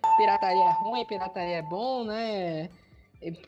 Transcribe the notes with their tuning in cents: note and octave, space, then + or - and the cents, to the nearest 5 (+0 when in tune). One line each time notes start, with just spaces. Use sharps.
A5 +20
A5 +5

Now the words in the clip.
Pirataria é ruim, pirataria é bom, né?